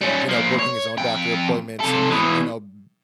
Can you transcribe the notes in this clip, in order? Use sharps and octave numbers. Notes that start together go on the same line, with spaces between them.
G3 C#4
F3 A#3
C#5
F2 G5
C3 A4
B2 E3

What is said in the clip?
you know, booking his own doctor appointments and, and, you know,